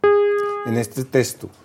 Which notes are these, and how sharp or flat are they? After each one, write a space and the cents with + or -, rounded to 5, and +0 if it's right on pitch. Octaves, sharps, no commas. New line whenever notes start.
G#4 -25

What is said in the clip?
en este texto,